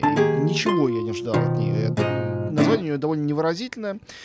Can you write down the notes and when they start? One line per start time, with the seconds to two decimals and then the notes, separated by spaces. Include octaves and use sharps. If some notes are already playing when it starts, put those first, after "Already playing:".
0.03 D3 A5
0.16 D#3 A#3 G4 G#4
0.66 F4 C6
1.34 B2 D#3 F3
1.97 G#2 B2 F3 G#3 D#4
2.58 A2 D3 B3 C#4 D4 E4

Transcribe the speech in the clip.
И ничего я не ждал от нее. Название у нее довольно невыразительное.